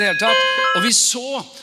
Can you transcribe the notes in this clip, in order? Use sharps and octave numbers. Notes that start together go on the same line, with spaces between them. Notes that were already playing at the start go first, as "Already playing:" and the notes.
Already playing: G#6 D#7
C5 F#7
E6